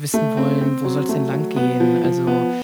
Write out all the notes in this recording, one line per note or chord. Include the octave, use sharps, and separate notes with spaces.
A3
C4
C4
F#3
A3
F#3
B3
F3
F3
B3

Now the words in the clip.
wissen wollen, wo soll es denn lang gehen? Also